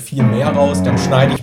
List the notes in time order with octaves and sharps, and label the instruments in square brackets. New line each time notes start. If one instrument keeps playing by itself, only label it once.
[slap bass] G#2 A3
F#2
F1 G#2
F1 D#3 B3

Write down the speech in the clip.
viel mehr raus. Dann schneide ich